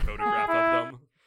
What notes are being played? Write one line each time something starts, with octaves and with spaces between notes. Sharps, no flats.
G#4
E4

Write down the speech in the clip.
photograph of them.